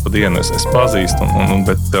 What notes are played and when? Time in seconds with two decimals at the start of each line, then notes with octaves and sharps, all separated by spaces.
0.20 A#4
0.35 A#4
0.50 A#4
0.65 C5
0.81 E5
0.96 F5
1.11 G5
1.27 G#5
1.42 F5